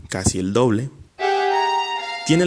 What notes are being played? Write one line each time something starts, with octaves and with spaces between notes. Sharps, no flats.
G4 G#4 E5 F#5 G5
A#5
F5